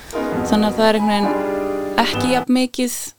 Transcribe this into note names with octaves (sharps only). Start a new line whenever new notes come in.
B3 C#4 D#4 F4 G#4 A#4
F2 B2
G#5 B5
G3 D4 D#4 F4 G#4 D5
A1 B3 E7 G7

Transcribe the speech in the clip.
þannig að það er einhvern veginn ekki jafn mikið